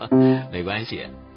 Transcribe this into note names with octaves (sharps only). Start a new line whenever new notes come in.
C3